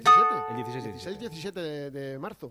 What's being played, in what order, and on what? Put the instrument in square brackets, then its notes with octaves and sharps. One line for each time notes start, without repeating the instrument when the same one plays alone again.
[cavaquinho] A4 F#5 A5 D#6